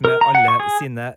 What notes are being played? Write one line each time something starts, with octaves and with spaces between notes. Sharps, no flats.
A#4
A#5
F#5
C#6
G#4